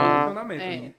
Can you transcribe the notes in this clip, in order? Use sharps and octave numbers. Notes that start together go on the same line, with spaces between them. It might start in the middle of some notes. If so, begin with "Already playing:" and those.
Already playing: D3